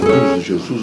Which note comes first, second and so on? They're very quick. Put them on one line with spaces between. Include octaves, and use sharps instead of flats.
G#4 A4 C#5 C#4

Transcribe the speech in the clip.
a luz de Jesus